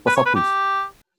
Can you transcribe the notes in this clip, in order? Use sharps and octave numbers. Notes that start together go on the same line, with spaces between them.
B4
C#5
B4
G4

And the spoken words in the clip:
passar por isso.